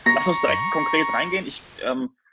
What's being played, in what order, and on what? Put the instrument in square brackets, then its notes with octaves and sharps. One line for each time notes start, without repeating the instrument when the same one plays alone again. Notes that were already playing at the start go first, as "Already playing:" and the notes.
[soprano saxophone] A#5 [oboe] C#6 [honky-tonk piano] A#6